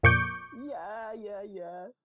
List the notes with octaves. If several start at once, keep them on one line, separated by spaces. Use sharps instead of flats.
F2 A#2 C#6 D6 G6